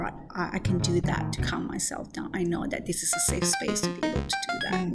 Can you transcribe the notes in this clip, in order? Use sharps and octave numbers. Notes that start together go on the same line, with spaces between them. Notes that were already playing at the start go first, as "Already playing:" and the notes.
G#2 C3
G#2 C#3
A1 D3 F#3
A2 D#3
E1 D2 B2
F5
C#2
F3
G5
G#3
F3
D#4
C#2
G5
F5
G#6
F#4